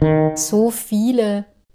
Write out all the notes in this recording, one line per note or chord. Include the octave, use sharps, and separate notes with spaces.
D#3